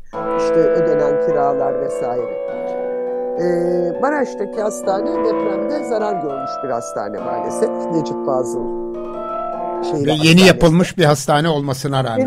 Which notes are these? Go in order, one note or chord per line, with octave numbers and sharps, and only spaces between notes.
A2 E3
C5
D5
C#5
C#5
B2 F#3 F#5
F#5
G5
G5
G5
G#5
A5
G#5
D5
A2 E3 D5
A#4
B4
C5
C#5
D5
F#5
F5
E5
A#2 F3 D#5
D5
D#5
D#5
E5
E5 F5
A#2 F3 G#5
G#5
G5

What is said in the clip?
işte ödenen kiralar vesaire. E, Maraş'taki hastane depremde zarar görmüş bir hastane maalesef. Necip Fazıl Şehir Ve yeni yapılmış bir hastane olmasına rağmen.